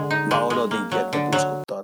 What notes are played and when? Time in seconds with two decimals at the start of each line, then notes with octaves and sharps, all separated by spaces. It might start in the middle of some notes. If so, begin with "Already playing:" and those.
Already playing: D3 G#3
0.11 D#4
0.31 G#3
0.50 G#3
0.71 A#3
0.92 F#3
1.13 D3
1.32 F#3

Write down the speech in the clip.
mä odotinkin, että ne puskuttaa